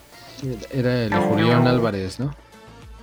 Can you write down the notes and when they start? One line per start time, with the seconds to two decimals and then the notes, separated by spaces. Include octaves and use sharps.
1.12 D3 F3 G3 A5
1.39 E3
1.51 D#3 E3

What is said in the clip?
Era el Julián Álvarez, ¿no?